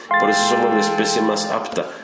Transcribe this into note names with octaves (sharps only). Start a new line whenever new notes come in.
E3 G#3 A4 F5 G5 C6 A6